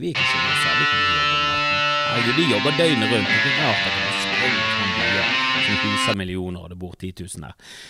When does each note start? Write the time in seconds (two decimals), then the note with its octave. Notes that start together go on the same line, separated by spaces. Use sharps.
0.16 C3
0.45 D3
2.15 C3
3.25 G2
3.29 A2
3.57 G2
4.32 G2
4.43 A2
5.00 A#2
5.23 A#2
5.28 C3
5.56 C3